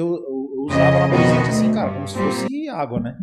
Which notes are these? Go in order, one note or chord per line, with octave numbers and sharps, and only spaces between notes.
F2 C#3 D#5
F2 B2 D#3 B3 F#4 D#5
D2
G2
A#2 G3 C4